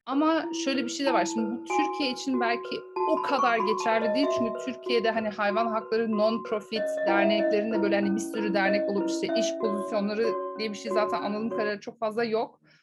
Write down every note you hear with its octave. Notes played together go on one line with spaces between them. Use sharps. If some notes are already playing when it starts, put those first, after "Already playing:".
B4
E4
B4
E4 A5
B4
F#4 G#5
B4
F#4
B4
F#4 A5
B5
B4
C#6
F#4 B5
A5
B4
D#5
F#4 E5
B4
F#4
B4
F#4
B4
F#4
B4
C#4 D#5
D#5
E4 B4 F#5
E5
C#4 D#5
E4 B4
C#4
E4 B4
C#4 D#5
E4 B4
C#4 E5
F#4 C#5
C#4
F#4 C#5
C#4
F#4 C#5
C#4
F#4 C#5